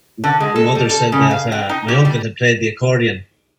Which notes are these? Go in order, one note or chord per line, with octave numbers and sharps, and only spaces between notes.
D3
G#3
A4
G3
A4
C#3
F5
G5
D#4
G4
G3